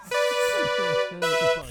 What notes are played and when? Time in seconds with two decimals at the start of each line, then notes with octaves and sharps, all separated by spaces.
0.11 B4 D5
1.22 B4 E5